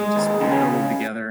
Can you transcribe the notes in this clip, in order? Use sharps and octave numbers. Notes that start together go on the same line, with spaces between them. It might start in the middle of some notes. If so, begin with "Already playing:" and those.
Already playing: G#3
D#2
C#3 D#4
C#4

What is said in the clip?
and just drove over together.